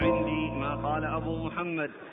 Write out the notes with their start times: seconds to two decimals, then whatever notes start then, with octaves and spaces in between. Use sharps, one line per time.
0.01 A#1 A2 C5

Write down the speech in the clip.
عندي ما قال أبو محمد